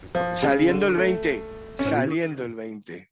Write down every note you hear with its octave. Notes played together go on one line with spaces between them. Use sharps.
F3
C#3
D3
A3
C#4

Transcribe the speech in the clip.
Saliendo el 20. Saliendo, el 20.